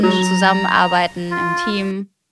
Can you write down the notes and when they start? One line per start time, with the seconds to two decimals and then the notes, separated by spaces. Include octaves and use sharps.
0.03 F#3 A#5
1.31 F4